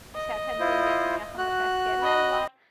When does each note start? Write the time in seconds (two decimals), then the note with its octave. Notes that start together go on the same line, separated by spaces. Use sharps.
0.15 D#5
0.60 E4 F4 C5
1.38 F#4 F#6
2.00 D#5 B5